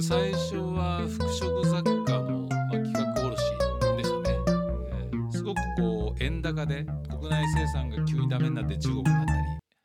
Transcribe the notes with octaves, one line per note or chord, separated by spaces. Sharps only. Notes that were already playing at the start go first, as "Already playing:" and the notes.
Already playing: E3
E2 B4
E2 C5
E3
E2
A3
E2 B4
E2 B4
E3 C5
A3 B4
C3 D#5
C3
C3 F5
A3
A#2 E5
B1 D#5
B1 D5
B1 C#5
A#2 C5
F3 B4
B1 C#5
F3 D5
B1
B1
A#2
F3
B1 G#5
F3
B1
B1
D#3
D2
D2
D2
D#3 A5
A#5
D2 A5
D2
D#3
C3
D#3
D2
C3
D#3 G#5
D2 A5